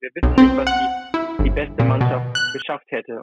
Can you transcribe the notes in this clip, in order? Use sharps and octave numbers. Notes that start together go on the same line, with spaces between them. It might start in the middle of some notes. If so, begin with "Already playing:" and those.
B1
C4
F#5
E4
G1
A#2
B2
F#6